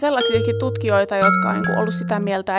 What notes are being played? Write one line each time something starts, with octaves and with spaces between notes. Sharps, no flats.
A#4
G#2
F#3 E6 F6 C#7
F3 G#6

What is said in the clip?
sellaisiakin tutkijoita, jotka on niin ollut sitä mieltä,